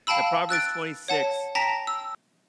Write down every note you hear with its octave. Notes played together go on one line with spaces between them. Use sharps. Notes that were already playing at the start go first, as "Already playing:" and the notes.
F5 G5 A5 B5 E6
E6 F#6 A6 D7
C#5 F#5 A5
G5 A5 A#5 A#6 B6
E6